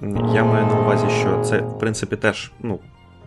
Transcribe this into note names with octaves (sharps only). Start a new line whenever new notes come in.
G#1 A#2 G#3 A3 C4 F4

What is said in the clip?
Я маю на увазі, що це, в принципі, теж, ну,